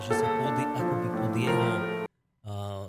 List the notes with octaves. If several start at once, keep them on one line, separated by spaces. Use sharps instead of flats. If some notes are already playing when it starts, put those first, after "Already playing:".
Already playing: G1
A#3 A4
D4
F3
A2
F3 A#4
A3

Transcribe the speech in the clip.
že sa pod, akoby pod jeho uh,